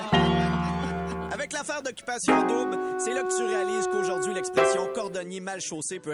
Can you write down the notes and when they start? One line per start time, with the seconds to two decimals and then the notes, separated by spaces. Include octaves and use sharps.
0.12 D#2 F3 F5 A#6 F7 G7
2.28 C4 D#4 F#4 G#4
4.57 G4 C5 E5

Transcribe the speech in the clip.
Avec l'affaire d'occupation double, c'est là que tu réalises qu'aujourd'hui, l'expression cordonnier mal chaussé peut